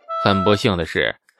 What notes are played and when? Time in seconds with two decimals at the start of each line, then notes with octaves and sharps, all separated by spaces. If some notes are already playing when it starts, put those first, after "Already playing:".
0.10 E5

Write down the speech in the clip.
很不幸的是，